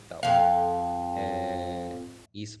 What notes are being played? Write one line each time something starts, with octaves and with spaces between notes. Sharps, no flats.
F2 F5